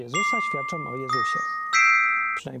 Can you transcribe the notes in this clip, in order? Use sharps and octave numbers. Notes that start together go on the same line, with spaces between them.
D6 C7 F7
D#6 A#6
E6 G6 B6 C7 D7 E7